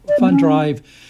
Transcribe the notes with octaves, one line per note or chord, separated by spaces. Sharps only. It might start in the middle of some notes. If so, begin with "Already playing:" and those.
D5
B3
C#4